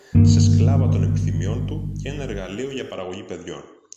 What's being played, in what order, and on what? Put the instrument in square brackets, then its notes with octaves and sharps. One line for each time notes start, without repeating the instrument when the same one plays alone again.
[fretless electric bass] G1 G2 D#3 A#3